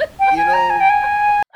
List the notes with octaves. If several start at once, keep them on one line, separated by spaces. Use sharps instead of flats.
G5
G#5
A#5
G#5
G5
G#5